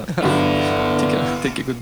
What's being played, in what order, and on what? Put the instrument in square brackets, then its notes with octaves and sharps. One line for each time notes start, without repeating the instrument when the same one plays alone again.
[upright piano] G1 F#3 [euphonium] D3 [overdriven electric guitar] B3 E4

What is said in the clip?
að tekja einhvern